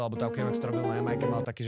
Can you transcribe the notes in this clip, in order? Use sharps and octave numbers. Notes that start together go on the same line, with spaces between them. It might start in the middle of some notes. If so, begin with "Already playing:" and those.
A#3
A#3
G#3
A#3
A#3
E4
G4
G#4
C#2 B2 A#3 C#4 A#4
B4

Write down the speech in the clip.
alebo tak, jak to robil na Jamajke, mal taký,